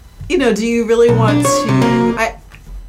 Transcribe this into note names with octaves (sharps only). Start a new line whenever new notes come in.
B1
D4
C#5
C3
A#3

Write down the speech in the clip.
you know, do you really want to? I